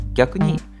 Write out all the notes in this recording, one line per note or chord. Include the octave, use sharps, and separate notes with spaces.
D#3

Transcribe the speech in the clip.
逆に